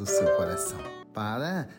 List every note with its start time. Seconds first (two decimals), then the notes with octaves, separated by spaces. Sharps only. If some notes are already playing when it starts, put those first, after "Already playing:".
0.06 A2 G3 D5
0.20 D5
0.26 C5
0.46 A4
0.66 F#4
0.79 D#4
0.85 F#4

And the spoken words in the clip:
o seu coração, para